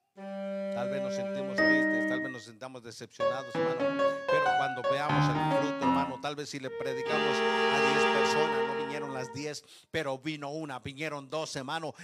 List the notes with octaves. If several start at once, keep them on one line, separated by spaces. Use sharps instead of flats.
G3
D#4 A#6
C#5
E3
C#4
C#5
C5
F#5
C#5
D2
D#3
C#4
F2
A#4
A3 G4 G#4